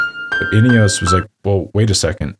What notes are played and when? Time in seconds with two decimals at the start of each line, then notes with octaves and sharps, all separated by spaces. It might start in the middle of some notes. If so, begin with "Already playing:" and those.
Already playing: F6
0.32 G6
0.69 G6
1.07 E6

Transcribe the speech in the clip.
But Ineos was like, well, wait a second.